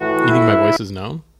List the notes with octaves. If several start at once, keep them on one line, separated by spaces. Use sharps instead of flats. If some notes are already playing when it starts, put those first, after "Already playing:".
Already playing: A2 E3 F#4
E4